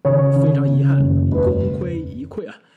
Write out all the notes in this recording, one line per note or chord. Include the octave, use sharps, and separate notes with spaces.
C#3 C#5
C#3
C#3
F#1
E1 B4